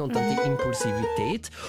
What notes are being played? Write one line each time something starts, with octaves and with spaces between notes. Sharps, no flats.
A#4 F#5
B4
C5
A5
B4 G#5
A#4 A5 A#5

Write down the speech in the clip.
Und dann mhm. die Impulsivität.